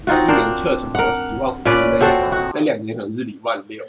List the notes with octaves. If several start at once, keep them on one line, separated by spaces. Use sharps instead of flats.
C4 D#4 F4 F#4
D4 A#4 C5
A#4 F#5
A#2 C#4 B4 D5
C4 F#4 A4 C5
F#4